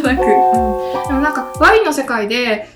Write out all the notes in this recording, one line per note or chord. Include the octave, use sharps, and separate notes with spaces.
F#4 C5 A5
G5 B5 D6